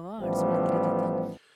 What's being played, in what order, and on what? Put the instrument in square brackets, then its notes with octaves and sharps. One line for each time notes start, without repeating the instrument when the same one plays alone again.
[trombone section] A1 F3 G3 A3 B3